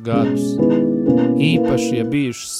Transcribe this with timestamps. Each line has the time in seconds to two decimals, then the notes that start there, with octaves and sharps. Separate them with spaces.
0.12 B2 G#3 C#4
0.58 D#3 G#3 B3 E4 B4
1.05 B2 A#3 C#4 E4 B4
1.53 A#3 E4 B4